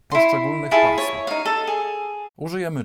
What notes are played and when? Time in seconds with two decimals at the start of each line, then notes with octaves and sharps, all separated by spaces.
0.12 E4 C6
0.71 E4 F4 G#4 A5
0.98 C#5
1.27 D#4 F5
1.45 A4
1.67 G#4